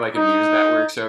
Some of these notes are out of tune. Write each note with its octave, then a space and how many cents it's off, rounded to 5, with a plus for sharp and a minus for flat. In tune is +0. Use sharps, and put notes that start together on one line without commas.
D#4 +5